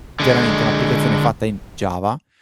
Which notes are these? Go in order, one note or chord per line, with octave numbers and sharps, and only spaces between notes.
D3 G#3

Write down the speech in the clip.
veramente un'applicazione fatta in Java,